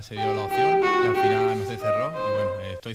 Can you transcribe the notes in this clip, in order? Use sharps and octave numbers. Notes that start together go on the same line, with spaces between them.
G4
G4
F#4
G4
D#5
C5